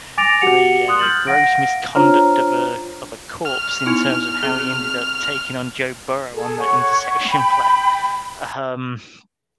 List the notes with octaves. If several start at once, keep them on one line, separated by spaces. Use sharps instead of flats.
G#5 D6 A6 A#6 D7 F7
F#4 G4 F#5 C#7 F7
C6 D#6 F#6
F6 G6 A6 F#7
F5 F#5 A#6 D7
D4 F4 C5 C#5 A#5 F6
F6
B3 D#4 E4
C4 G#4
G#4 A4
C#5 F#5 C#6
G5 B5